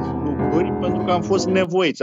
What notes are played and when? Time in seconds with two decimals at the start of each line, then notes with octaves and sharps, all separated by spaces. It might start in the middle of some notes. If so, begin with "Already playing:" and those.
Already playing: E1 E2 C3
0.39 C2 B2 G#3 D4 G#4
0.87 A1 G#2 G#3
1.35 G#2 G#3 B3 F4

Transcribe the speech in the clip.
lucruri pentru că am fost nevoiți,